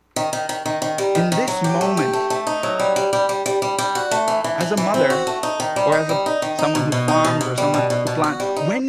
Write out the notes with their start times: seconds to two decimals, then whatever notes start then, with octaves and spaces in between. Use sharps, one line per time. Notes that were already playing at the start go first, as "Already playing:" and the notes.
0.16 D#3
0.33 D#3
0.49 D#3
0.66 D#3
0.82 D#3
0.98 G3
1.15 D#3
1.32 D#3
1.48 F#3
1.64 G4
1.81 A3
1.97 G4
2.13 A3
2.30 A3
2.47 D#4
2.63 F#3
2.79 G3
2.96 G3
3.13 G3
3.29 G3
3.46 G3
3.62 G3
3.78 G3
3.95 F#4
4.11 A3
4.28 E3
4.44 E3
4.61 E3
4.77 E3
4.94 C4
5.10 F#4
5.27 A3
5.43 D#4
5.60 D#3
5.76 G3
5.92 D#4
6.09 G3
6.26 D#4
6.42 D#3
6.59 D#4
6.75 B2
6.92 B2
7.08 D#4
7.24 B2
7.41 B2
7.58 G3
7.74 B2
7.90 B2
8.07 B2
8.24 F#4
8.40 G3
8.56 D#4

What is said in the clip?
In this moment, as a mother or as a someone who farms or someone who plants, when